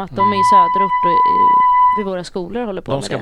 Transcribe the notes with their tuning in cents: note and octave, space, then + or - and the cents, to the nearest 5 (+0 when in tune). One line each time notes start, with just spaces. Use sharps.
B5 +15